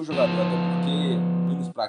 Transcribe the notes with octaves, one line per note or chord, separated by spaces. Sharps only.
F3 B3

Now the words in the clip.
o jogador, até porque anos pra